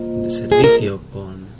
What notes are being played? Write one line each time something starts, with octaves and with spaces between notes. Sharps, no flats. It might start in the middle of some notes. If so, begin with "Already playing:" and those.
Already playing: A#3 F4 C5 D#5
G#4
A#4